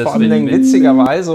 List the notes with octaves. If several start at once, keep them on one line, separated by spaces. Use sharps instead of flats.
A3
C4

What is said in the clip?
vor allem witzigerweise,